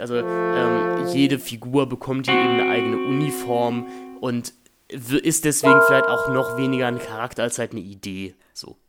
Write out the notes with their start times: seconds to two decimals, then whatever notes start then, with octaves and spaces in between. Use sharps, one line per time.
0.15 F3 A3
2.28 C4 F#4
5.63 A#4 E5 A5 B5 C6 F6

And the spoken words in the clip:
Also ähm, jede Figur bekommt hier eben eine eigene Uniform und ist deswegen vielleicht auch noch weniger ein Charakter als halt eine Idee.